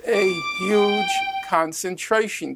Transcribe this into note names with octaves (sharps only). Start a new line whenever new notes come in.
D6
G5